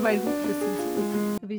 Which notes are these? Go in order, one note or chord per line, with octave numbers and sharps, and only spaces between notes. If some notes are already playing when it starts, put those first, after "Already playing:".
Already playing: B3
F#4
D4
D4
G#4
F4
G#3
G#3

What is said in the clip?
meinen Hut ein bisschen zurück, damit